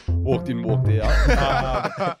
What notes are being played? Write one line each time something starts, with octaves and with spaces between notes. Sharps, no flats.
F2
F3
C3
G#2
G#1
F1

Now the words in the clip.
walked in, walked out.